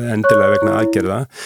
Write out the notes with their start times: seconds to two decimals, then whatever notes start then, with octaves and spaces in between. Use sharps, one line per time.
0.24 C#5 C#6 F#6
0.43 C#5
0.62 E4
0.81 E4